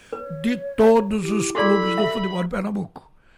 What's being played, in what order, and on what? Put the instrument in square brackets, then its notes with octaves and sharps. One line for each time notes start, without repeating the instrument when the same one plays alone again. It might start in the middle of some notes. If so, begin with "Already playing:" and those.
[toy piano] B4 [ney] C#5
[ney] E4 [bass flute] G4
[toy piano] F#4 G#4 D5 [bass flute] A4 [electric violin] B5
[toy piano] E5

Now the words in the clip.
De todos os clubes do futebol de Pernambuco